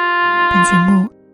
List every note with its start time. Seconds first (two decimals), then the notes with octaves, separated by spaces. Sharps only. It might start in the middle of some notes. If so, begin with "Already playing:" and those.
Already playing: F4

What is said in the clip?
本节目